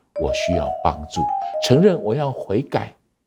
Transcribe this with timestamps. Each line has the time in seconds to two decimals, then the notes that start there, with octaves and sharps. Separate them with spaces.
0.16 D5
0.28 D#5
0.40 E5
0.53 F5
0.66 F#5
1.16 G#5
1.29 G5
1.42 F5
1.54 D#5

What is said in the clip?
我需要帮助，承认我要悔改，